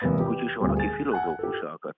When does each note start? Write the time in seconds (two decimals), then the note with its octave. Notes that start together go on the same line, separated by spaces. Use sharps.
0.02 E2 G#2 C3 A#3 B3
0.20 G4
0.61 D2 A#2 G3
0.76 G#4 A6
1.12 F#5 G#5 F#6
1.39 G4 A4